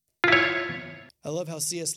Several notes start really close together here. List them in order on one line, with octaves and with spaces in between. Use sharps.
F4 E4 C#5